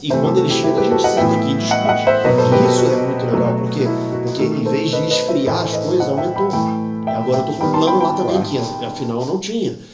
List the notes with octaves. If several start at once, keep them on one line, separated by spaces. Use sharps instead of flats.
C3 E3 A3 C5 E5
A4 C5
F#4 A4
E4 G4
E4 G4
G4 B4
F#4 A4
D#5 F#5
A2 E3 B3 E5 G5
D#5 F#5
E5
D#5 F#5
C5 E5
B2 F#3 B3 B4 D#5
A4 C5
G4 B4
F#4 A4
F#4
B2 F#3 A3
E4
F#4
D#3 A3
A4 C5
B4 D#5
B4 D#5
C5 E5
A2 E3 A3 A4 C5
B4 D#5
D#5 F#5
E5 G5
G5 B5
A2 E3 A3 G5 B5
E5 G5
E5 G5
D#3 G3 B3 G5 B5
A5 C6
G5 B5
G5 B5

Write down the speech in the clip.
E quando ele chega, a gente senta aqui e discute. E isso é muito legal, por quê? Porque em vez de esfriar as coisas, aumentou. Agora eu tô com um plano lá também, Claro. que afinal não tinha.